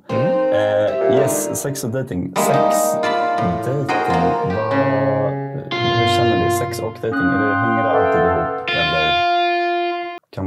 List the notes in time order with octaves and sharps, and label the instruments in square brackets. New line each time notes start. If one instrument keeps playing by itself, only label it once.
[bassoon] C4 [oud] D#4 A#4 C5
[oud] G3 G4 E5
[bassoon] A#2
[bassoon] D3 [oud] D#3 G#3 D#4
[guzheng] G3 G#3 A#3 E4
D#4
F4 D5 A5 B5
A2
F#4 G#4 A#4 C5 D#5 G5
A#3 F4
G4
C#3
[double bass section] B1 G2 A#2 [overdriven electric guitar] F4
[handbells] C#4 D#6 F#6 [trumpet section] F5 G5 C6
[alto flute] A4 [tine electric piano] B4 E5 F#5
[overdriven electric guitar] F4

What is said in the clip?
Mm. Eh, yes, sex och dating. Sex, dating, vad, eh, hur känner vi? Sex och dating, är det, hänger det alltid ihop eller kan